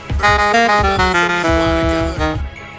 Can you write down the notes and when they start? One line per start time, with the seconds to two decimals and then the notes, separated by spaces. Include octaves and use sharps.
0.23 G#3
0.38 G#3
0.54 A#3
0.68 G#3
0.83 G3
0.98 F#3
1.13 F3
1.29 F3
1.44 E3
2.19 D#3